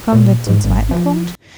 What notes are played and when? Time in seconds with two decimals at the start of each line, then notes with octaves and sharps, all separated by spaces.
0.12 A#2
0.47 G#2
0.64 G#1
0.91 F3